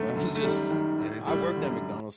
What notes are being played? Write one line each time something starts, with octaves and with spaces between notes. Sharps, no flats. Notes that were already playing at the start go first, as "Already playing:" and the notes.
Already playing: F#2 D3 A3
F#2 D3
A3
F#2 D#3 G3
F#2 D#3
A2
A2 G3
D3
F#2